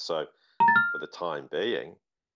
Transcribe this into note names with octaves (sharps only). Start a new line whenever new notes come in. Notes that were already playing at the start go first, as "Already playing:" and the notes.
A#5
A6
F6